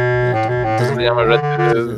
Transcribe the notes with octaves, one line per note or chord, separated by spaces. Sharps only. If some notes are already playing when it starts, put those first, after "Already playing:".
Already playing: B2
A2
B2
A2
B2
C#3
B2
D3
D3
D3